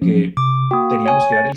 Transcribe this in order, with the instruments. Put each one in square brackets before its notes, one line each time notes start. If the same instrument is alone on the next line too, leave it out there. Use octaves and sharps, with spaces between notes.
[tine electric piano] F3 F#3 C#4
[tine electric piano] C3 [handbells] D6
[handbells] A#3 F#4 [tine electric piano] G5 D#6
[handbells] C#5 G#5
[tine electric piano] A6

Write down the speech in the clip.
que teníamos que dar el